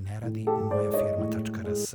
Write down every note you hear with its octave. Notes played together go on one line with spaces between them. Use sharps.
A2
G4 A4
G#3 C5 D5
C#5 D#5
A2
G#3